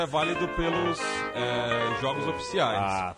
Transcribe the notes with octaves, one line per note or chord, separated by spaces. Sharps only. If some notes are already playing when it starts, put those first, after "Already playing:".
F3 A3 D4 F4 D#5
C5
C5
E3 G3 A#3 D#4 F#4
C#5
D5
D#3 G#3 C4 D#5
F#3 B3 D#4 F#4
D3 G3 A#3 D#5
D5
C#5
B4
C#3 F3 G#3 C#4
A#2 F#3 A#3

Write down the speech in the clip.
é válido pelos é, jogos oficiais. Ah,